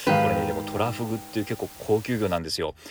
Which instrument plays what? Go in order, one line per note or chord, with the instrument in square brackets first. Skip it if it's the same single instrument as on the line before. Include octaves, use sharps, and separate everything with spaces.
[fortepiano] G#2 D#3 F5 [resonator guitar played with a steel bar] G4 B4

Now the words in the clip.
これね、でもトラフグっていう結構高級魚なんですよ。